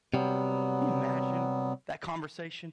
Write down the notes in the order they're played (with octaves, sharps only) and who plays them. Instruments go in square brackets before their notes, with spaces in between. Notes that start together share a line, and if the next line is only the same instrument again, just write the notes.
[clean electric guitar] C3 G3 [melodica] F#3 B3